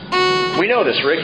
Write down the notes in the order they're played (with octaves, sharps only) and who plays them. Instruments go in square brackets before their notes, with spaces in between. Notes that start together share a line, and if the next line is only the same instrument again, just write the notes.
[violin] F#4